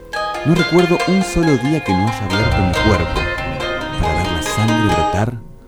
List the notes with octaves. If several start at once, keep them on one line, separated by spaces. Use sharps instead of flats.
D#5 G#5
F4
C5 F5
F4
C5 F5
F4
C5 G#5
F4
C5 G#5
C4
D#4 C5 F5
C4
D#4 C5 F5
C4
F4 C5 D#5
C4
F4 C5 D#5
D#4
G#4 C5
D#4
G#4 C5
D#4
G#4 D#5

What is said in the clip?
No recuerdo un solo día que no haya abierto mi cuerpo para ver la sangre brotar